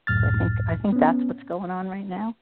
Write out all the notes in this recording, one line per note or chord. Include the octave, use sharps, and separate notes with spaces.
C#2 F#2 A2 F6 A6
B3 C#4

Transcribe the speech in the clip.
So I think I think that's what's going on right now.